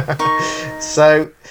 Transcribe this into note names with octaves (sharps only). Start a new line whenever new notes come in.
D#4 A#4 C#6